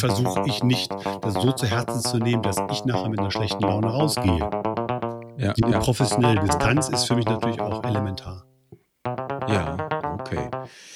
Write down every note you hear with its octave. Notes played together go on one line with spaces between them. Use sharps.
G2
F#2
G2
G#2
G2
F#2
G2
G2
G2
F#2
C3
B2
A#2
A#2
B2
B2
A2
G2
G2
G#2
F#2
G2
A2
G2
G2
F#2
G2
A2
B2
A2
G#2
G#2
A2
A#2
B2
A#2
A#2
A2
G#2
G#2
D3
D#3
D3
C#3
C3
B2
A#2
A2
A#2
G#2
A2
B2
C3
B2
C3
C#3
C3
C#3
C3
C#3
D#3
D#3
D3
C3
B2
C3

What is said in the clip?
versuche ich nicht, das so zu Herzen zu nehmen, dass ich nachher mit einer schlechten Laune rausgehe. Ja, die ja. professionelle Distanz okay. ist für mich natürlich auch elementar. Ja, okay.